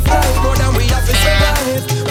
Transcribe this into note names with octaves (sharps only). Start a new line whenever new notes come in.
E4 F#5 A#5
A#5 C#6 E7
G#6
G3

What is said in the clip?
fly, more than we have to survive.